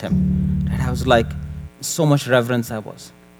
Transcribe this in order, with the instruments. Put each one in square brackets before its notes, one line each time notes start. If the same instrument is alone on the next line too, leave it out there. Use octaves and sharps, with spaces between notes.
[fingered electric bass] F1 D2 F#3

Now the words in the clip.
him. Right? I was like, so much reverence I was.